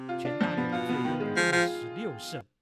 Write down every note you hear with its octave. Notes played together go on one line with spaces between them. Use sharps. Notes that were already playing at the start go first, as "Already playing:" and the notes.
Already playing: C3
F4
D4
F3
B3
B2 F4
B3
D#3
G#3
F3 G#4
F3 F4